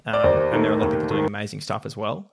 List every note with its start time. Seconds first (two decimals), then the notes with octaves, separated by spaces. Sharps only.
0.13 D5
0.24 D#2 C5
0.53 D#3 A3
0.82 D#2
1.11 D#3